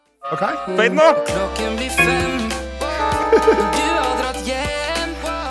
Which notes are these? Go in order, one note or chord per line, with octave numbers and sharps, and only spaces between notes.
C#5 F5 D#6
F#3 G3 D#4
A#3 D5
A#3 D4
E2 F4 C#6 G#6 D#7
D#4 G#4 A4